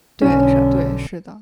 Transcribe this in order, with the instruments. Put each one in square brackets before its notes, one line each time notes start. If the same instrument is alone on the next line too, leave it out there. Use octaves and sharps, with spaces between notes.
[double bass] B1 D3 [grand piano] C#4